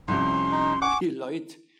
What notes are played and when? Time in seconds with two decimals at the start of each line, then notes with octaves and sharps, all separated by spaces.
0.08 C2 F2 C3 C#4 C6
0.51 D#4
0.82 F#5 G#5 C#6 D6